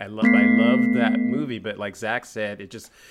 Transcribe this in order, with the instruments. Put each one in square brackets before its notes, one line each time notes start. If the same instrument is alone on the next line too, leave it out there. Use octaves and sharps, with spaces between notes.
[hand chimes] A3 B3 B6 C7